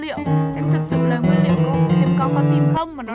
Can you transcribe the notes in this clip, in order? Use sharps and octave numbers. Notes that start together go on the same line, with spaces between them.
D4
D#3 C#4
D#3
E3 C4
E3 F#3
F3
D#3 E3
E3
F3
F3
D3 E3